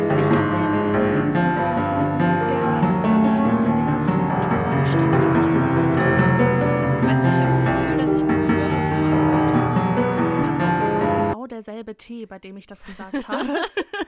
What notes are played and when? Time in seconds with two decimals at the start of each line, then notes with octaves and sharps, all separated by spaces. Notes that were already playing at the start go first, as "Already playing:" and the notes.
Already playing: G2 E3 G#3
0.10 G1
0.31 G#2
0.51 F3
0.73 G#3
0.94 A#1
1.14 D3
1.35 F3
1.56 G2
1.77 G2
1.99 D3
2.20 F3
2.41 A#3
2.61 D#2
2.82 F#3
3.04 A3
3.24 C#4
3.45 A#2
3.66 D#2
3.87 D3
4.08 F#3
4.30 E1
4.51 F#2
4.71 C#3
4.92 E3
5.13 F#1
5.34 E2
5.55 C3
5.76 E3
5.97 F1
6.18 F#3
6.39 B3
6.61 D4
6.82 C#3
7.02 C3
7.24 F3
7.44 C2
7.66 C2
7.87 D#3
8.07 G3
8.29 F#2
8.49 F#2
8.70 D#2
8.91 D#3
9.12 E1
9.33 E1
9.54 B2
9.76 F#3
9.97 B3
10.17 E2
10.39 D3
10.60 F3
10.81 G#3
11.01 G2